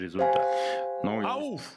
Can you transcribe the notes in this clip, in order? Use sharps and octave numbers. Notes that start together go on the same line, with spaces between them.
G4 C5 F5 G#5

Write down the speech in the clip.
результат. Ну, Ауф,